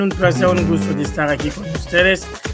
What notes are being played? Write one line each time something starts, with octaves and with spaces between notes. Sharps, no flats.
C3
B3
G2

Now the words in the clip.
Un placer, un gusto de estar aquí con ustedes